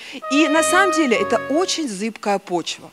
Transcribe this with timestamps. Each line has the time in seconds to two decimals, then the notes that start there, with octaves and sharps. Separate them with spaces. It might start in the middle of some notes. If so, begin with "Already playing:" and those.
0.22 D#5
0.52 F#2 F#3 C#4
1.12 F#2 C#3 F#3 C#5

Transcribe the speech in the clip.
И на самом деле это очень зыбкая почва.